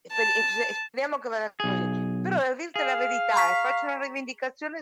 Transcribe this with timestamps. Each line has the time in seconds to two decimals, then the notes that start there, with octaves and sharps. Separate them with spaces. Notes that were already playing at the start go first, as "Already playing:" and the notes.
0.12 A5
1.60 B1 G#4
2.76 G#4 F5
3.35 A#5 C#6 B6